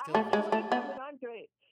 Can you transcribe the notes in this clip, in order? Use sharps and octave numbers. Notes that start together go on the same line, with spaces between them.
A3
G#3
A3
B3